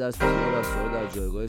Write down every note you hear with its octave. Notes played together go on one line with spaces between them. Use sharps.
D#3 G3 C4 A#4